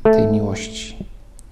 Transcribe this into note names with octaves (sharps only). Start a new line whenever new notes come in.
A3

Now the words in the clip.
tej miłości.